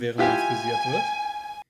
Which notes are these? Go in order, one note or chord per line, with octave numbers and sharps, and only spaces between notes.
E4 F4 G4 G#5